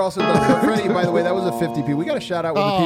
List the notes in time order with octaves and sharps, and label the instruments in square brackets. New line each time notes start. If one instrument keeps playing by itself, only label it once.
[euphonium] A#2 [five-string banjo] A3 [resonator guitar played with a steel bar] G#4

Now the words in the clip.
also dumb. But Freddie, by the way, that was a 50p. We got a shout out when Oh, the